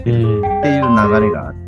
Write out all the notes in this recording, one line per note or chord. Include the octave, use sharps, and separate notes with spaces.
G#4
G5
D5
C6
G#4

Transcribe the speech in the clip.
っていう流れがある。